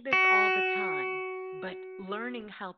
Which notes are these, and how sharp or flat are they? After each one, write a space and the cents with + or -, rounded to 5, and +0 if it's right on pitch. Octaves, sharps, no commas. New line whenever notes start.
F#4 +20